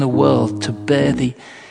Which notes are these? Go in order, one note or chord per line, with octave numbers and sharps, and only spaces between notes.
G#2
B1